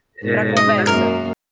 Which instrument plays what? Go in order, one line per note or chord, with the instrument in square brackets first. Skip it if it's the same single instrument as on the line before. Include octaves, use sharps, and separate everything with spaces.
[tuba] G#2 [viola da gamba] B2
[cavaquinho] D#5
[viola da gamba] F#2 A#3 [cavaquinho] A#4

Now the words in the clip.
Para é, conversa